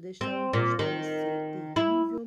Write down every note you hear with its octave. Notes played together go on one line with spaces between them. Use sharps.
C4
A#2
D#3
E4